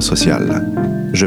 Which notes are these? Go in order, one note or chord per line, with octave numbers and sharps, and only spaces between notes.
A#2 F3 D4
D#4
C3 D#3 G3 F4